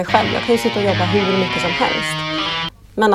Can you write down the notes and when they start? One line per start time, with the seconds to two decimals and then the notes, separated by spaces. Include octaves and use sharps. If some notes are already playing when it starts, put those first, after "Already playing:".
0.09 G2
0.25 A#2
0.88 G#2
1.10 C#3
1.20 B2
1.50 B2
1.66 C#3
1.83 D#3
2.38 G3
2.46 E3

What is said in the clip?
är själv. Jag kan ju sitta och jobba hur mycket som helst. Men